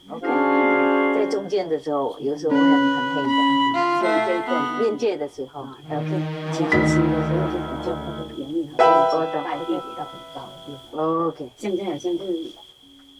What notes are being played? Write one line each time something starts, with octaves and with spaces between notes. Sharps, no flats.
C#4 D4 F#4 G#4 C5 F5
C#4 B4
B5
F4
A3 C7
B3
D#3
D2 D#4 B6
B4 E5 G5 B5